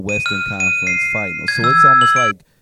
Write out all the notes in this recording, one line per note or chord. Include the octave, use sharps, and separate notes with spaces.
D#7
F6
D#7
C7
G#6
E6
F#7
D7